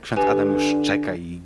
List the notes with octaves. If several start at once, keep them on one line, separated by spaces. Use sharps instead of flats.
D3 G4 B4 G#5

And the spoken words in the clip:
ksiądz Adam już czeka i